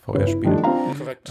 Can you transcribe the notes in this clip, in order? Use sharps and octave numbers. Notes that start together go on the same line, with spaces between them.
G1 C#3 B4 C#5
E4
D#3 F3 G3 A3 D4
C4 D4 F4 F5 A#5